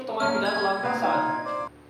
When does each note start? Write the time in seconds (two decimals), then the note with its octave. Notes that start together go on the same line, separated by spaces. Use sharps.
0.20 F#2 A#2 C#4 F6
0.45 G#6
0.83 A#2 C4 B4
1.03 D#4 F4
1.45 C5 D5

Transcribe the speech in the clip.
que tomar cuidado lá no passado.